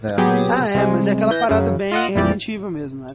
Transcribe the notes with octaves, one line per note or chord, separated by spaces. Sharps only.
F#3 B3 G4 G#4
C2 C3 G#3
E3 G6 A#6
F#2 C#3
F4 D#5 F#5
A#1 F2 E3 G3 G4 D5